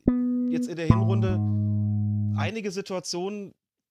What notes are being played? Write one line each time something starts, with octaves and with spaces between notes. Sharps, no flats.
B3
A2
G#2